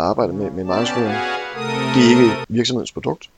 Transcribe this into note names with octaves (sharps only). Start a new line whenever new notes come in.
C#3
B3 C#4 G4 D5 A5
F#4 G#4 B4 F5 F#5 G#5
C3 A3 A4 A#4 D#6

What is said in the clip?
arbejder med, med markedsføring. Det er ikke virksomhedens produkt.